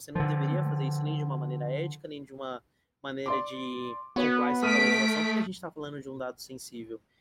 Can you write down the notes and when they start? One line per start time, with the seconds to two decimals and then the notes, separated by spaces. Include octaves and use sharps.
0.15 D3 F3
3.26 D5 C6 D6
4.16 B3 F#4 B4 C#5
4.63 A3 D#6 F6 B6 D7 D#7